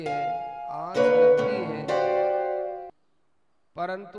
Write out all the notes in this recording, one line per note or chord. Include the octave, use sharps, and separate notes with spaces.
F5 G#5
E2 D3 A#3 B4 C#5
A2 D3 C#4
F#4 G4 C5 D5 F5